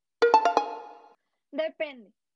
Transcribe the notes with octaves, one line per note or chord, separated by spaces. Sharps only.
A#4
A5
F5
G#5